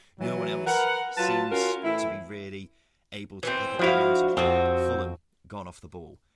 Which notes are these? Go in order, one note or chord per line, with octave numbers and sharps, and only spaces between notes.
E3 F#3
A#4 B4 F#5
F#3 F4 B4 A5
C#4 F4 F#4 A#4 F5
A2 E3 E4
E3 C4
F3 D4 E4 F#4 F5
F2 C4 F#4